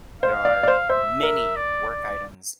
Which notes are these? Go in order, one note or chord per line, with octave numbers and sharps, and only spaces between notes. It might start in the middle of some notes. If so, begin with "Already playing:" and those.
C5 F5
D5
D5
C5
C5 E5
A#4
D5
D5